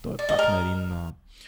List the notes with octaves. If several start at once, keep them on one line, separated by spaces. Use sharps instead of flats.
D5
D#5
A#4